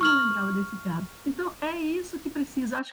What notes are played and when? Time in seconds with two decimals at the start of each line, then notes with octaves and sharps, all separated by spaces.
0.01 C#6 F6 F#7